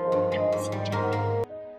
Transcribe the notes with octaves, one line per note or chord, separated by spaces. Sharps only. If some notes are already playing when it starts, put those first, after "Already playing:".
Already playing: F3 A#3
G2
G#3
G#2
G3
G#2 A#4
A#3